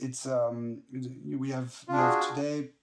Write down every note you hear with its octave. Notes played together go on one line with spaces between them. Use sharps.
D4 F4 F#4 G#4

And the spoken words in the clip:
it's um, we have we have today